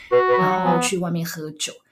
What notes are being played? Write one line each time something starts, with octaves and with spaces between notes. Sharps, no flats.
F#4 B4
B4
F#3
F#5
B3 G#5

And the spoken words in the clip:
然后去外面喝酒。